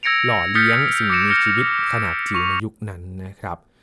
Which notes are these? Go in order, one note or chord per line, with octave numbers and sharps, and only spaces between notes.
E6 G#6 A#6 C#7 D7 F7
D#6 F6 G6 A6 B6 C#7
D6 D#6 A#6 C#7 D7 E7
F6 G6 A#6 C#7 E7
C#6 F7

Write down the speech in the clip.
หล่อเลี้ยงสิ่งมีชีวิตขนาดจิ๋วในยุคนั้นนะครับ